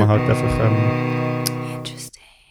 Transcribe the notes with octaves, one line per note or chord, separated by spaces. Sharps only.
B2 D#3